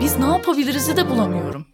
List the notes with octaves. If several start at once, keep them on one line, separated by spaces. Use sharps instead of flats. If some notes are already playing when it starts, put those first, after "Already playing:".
Already playing: E2 D3 F3 A#4
G2 D3 F3 C5
D5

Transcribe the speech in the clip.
Biz ne yapabiliriz'i de bulamıyorum.